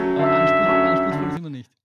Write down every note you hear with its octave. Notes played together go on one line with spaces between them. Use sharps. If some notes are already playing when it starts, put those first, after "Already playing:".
Already playing: F#3 A3 C#4
D3 E5
F#3 A3 C#4
D3